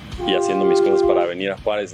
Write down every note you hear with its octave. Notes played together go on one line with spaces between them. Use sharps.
F4 G4